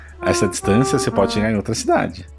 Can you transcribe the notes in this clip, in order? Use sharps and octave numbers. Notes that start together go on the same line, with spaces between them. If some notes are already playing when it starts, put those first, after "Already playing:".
F4
G4
A#3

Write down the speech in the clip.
a essa distância você pode chegar em outra cidade.